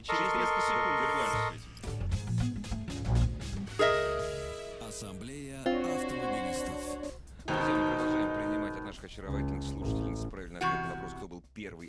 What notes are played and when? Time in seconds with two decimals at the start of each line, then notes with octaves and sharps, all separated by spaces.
0.09 A4 A#4 D#5 C6 C#6
1.87 D3
2.00 F1
2.13 G#2
2.27 A#1
2.40 B3
2.56 G#3
2.71 A3
2.88 C#2
3.06 A#1
3.21 D2
3.40 C2
3.53 G3
3.79 G#4 A#4 D#5 E5
5.66 C4 D4 F4 F#4 C5 C#5
7.48 G#2 B2 D#3 D#4
9.26 C#2
9.81 A1
10.61 E2 C3 F#4